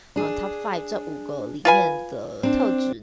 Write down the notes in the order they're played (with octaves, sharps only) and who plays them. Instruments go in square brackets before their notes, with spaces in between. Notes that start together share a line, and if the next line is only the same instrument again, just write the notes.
[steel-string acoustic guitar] D4 G#4
[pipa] F4 B4 G#5
[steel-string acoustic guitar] C4 D4